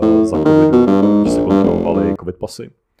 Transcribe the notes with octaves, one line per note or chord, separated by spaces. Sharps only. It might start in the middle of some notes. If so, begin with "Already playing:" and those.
A2
D#2
D#3
B2
G2
G#2
A#1
G2
F1
G2